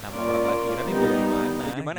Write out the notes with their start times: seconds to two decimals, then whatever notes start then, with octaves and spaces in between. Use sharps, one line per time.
0.12 A#3 C#4 F4 A#4 D5
0.83 G3 B3 D#4